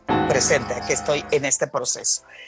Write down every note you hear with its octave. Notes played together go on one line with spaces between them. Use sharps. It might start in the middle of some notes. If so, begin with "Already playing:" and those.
A1 D#2 G#2 F#4 A5